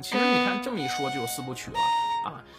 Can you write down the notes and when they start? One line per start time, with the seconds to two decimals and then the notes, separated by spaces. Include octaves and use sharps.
0.12 B3
0.77 F#5
1.75 A#5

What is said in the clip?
其实你看这么一说，就有四部曲了啊。